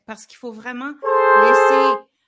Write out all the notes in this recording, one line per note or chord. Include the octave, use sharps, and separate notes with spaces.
G#4 A4 C5